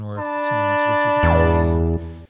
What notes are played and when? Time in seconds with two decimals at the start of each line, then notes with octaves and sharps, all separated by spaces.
0.18 D4 A5 B5
1.23 E2